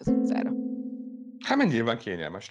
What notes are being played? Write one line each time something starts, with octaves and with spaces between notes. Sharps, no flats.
A3 B3 C4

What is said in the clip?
az utcára. Hát mennyi nyilván kényelmes.